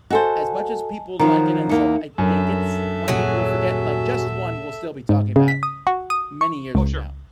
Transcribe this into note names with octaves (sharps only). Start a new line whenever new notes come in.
F#4 A4 C5 D#5 G#5 A5
D#3 F3 F#3 A#5
E2 A#3 D#4 E5 C#7
F#2 D4 A4 A#4 E5
D#1 F#3 G#4 F#5
G#2
C#3
B6
D#6
F#4
D#6
C#6
C#2